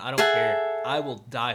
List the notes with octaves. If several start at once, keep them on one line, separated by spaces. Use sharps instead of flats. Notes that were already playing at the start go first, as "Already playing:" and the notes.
G#4 A4 E5 F#5